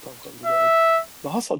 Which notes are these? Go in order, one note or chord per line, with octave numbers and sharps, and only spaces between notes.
E5